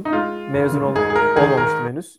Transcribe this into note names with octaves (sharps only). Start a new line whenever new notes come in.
D#4
G#3 F4
G#1
G#2 G#4
G#4
A#4
D#3 G#4
A#4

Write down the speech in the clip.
Ya. Mezun ol, olmamıştım henüz.